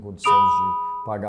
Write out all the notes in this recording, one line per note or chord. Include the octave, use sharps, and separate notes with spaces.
G#4 B5 D#6 D7 F7